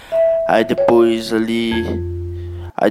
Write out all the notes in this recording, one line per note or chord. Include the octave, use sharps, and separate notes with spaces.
E5
C#5
F2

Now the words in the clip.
aí depois ali, aí